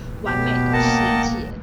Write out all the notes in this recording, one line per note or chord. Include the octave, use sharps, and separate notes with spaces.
B2 G4
A#3 A#4 D#5 F#5 G5 A5